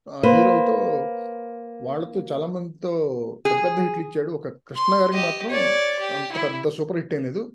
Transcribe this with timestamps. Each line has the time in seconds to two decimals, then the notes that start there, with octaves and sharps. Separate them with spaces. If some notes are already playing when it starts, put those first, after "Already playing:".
0.23 A#3 B4 C5
3.45 G#4
4.76 C6
5.13 G4 D#5
5.50 C#5 D5
5.99 G4
6.32 E4